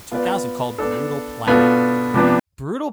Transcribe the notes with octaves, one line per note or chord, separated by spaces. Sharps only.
B3 F4 B4 D5
B3 D4 A4
B2 B3 D4 F4 A4
C3 F3 B3 D4